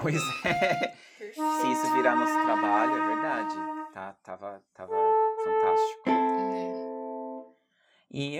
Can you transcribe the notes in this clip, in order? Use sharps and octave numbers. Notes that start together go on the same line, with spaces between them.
D#6 E6
F5
D#4 D#5 A#5
A4
A4
C4 E4 A4